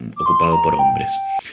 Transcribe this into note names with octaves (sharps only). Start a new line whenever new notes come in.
D6
C6
C6
A#5
G5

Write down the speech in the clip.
ocupado por hombres.